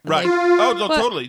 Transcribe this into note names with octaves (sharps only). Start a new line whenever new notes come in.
F4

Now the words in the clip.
Right. Like, oh, no, but- totally.